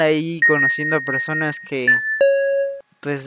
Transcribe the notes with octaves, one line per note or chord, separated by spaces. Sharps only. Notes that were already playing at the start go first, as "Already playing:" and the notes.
A#6
A6
C#5